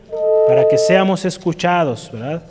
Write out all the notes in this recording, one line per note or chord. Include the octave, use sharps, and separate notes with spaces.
A4 D#5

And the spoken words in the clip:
para que seamos escuchados.